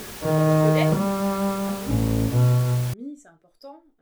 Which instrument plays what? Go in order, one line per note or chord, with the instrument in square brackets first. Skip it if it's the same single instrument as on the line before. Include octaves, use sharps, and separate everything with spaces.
[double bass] D#3
G3
A1
B2